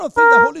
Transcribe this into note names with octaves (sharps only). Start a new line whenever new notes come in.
A#4